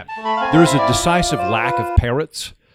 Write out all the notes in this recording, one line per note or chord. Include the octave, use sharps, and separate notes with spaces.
A5
A3
B5
F5
C4 G#5
F5
E4 E5
D5
F4
F4
D5
F4 C5
F4 B4